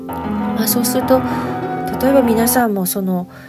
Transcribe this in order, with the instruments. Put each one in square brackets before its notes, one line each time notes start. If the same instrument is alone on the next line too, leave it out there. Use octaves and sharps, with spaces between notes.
[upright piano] E2
G#3
B3
G#3
B2
B3
E2
B2
E3
F#4
F#4
F#4
E2
B3
E2
B3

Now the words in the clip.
まあ、そうすると例えば皆さんもその